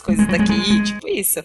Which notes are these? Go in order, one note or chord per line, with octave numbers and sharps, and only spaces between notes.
G#3
G#3
F#3
G#3
G#3
G#3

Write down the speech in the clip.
coisas daqui, tipo isso.